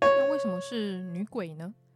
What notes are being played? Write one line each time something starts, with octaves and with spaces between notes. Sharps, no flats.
C#5